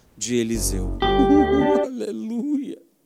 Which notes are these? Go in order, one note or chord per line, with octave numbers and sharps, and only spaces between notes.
F#1
G1 G4
D2
D4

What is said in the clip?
de Eliseu. Uh, aleluia!